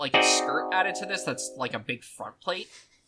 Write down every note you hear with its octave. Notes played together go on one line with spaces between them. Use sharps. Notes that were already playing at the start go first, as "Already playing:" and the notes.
C4 D#4 F#4 G#4 D5 D#5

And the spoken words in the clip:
like a skirt added to this that's like a big front plate.